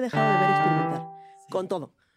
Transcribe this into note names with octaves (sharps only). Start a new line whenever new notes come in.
D3 G4
D#3
E3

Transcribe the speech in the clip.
dejado de ver experimentar Sí. con todo.